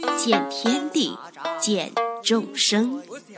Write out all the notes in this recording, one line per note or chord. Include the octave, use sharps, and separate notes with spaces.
B3 D4
C#3 C#4 F5
F#3
E4
A#3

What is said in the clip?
见天地，见众生，